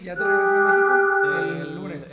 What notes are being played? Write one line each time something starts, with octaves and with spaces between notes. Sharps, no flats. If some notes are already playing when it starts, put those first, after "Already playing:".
G4 G#4 F6 F#6